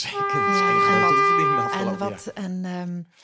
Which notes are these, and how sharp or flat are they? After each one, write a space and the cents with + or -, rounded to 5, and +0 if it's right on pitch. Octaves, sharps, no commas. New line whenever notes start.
G4 +30